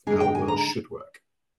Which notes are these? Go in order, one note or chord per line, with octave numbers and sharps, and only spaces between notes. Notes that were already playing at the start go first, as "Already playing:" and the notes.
D3 G#3 D#4 G#4
G5
G#5
A#5